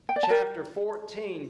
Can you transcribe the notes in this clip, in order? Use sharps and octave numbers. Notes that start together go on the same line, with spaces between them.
G5
D5
A5
A#4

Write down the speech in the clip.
chapter 14,